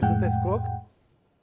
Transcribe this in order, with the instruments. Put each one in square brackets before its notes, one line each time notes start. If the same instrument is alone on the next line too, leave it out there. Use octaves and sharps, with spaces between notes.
[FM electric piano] F2 A2 G#3 F#5 G5